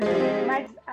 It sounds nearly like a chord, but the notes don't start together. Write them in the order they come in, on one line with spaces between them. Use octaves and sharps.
G#3 F3 G3 D#4 C4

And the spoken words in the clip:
Mas,